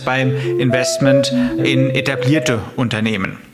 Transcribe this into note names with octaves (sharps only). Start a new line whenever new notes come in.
A4
F4
E5
C#5
B3
E4
C5
B4
D#5